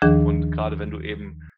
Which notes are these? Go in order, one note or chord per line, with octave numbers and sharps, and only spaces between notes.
D#2 D#3 F3 D4 G#4